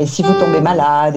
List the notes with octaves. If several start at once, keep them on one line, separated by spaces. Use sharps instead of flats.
F#2 D3 F#3 G4